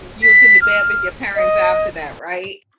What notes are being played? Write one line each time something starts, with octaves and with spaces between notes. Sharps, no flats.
B6
F6
D#5